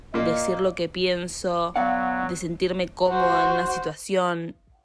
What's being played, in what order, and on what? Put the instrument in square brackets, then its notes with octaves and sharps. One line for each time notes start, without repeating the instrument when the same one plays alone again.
[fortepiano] A#2 A#3 [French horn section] D#5
[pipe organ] F#3 [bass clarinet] B3 [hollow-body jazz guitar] D5 F5 F#5
[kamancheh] F#4 C5